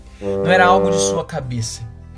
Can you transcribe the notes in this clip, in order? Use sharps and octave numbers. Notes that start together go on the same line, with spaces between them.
G2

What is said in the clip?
Não era algo de sua cabeça.